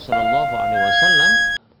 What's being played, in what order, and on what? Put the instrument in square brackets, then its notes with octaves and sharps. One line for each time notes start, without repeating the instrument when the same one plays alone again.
[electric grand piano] F5
[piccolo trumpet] G#6